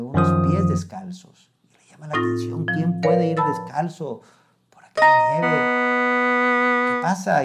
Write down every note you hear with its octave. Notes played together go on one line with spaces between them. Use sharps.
F#2 D#3 F3 D#6
A2 C4 D#4 F4 A6 A#6
F3
A#4 B4 C#5 D5 F5
A5 B5 E6 A6
D#5 A#5
B3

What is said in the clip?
unos pies descalzos. Y le llama la atención, ¿quién puede ir descalzo por aquella nieve? ¿Qué pasa?